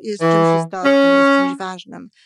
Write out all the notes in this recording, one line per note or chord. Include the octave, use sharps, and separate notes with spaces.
E3
C#4